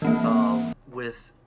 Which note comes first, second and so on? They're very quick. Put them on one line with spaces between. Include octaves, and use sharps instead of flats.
E3 C4 A#3